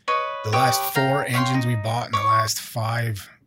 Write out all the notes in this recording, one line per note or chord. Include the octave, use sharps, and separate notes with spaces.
B4 C#5 D#5
G4 B4 C#5 D#6
F5 G5 A#5
C#5 F5 G5 C6
D#4
C#5 C#6 D6